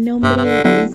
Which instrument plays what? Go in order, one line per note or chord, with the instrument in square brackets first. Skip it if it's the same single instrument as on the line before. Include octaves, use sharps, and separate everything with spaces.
[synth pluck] G2 [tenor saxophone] C3
[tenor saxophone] C3
D3
[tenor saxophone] D3 [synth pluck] F#3 B3 E4 G4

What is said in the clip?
nombre es